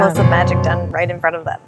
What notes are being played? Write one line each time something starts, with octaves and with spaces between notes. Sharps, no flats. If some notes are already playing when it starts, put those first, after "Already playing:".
F#2 B2 F3 C#4